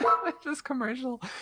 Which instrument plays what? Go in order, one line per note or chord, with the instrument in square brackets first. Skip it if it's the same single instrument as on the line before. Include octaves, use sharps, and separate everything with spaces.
[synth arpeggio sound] A#4 F5 B5 C#6 E6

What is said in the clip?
this commercial